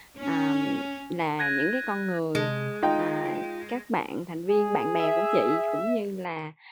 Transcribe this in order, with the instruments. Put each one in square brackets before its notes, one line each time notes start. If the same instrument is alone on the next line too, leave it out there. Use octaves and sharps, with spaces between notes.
[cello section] C#4
[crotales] F#6 G#6 A#6 D#7
[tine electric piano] C3 [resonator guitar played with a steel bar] G#3
[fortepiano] D#4 G5 [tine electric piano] F4
[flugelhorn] G#4
[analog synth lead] E5